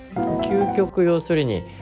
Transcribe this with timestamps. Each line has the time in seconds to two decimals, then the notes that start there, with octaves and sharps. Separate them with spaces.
0.16 A2 F#3 B3 E4 F5
0.27 D#5
0.39 E5
0.50 F5
0.61 G5
0.68 F#5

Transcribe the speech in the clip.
究極要するに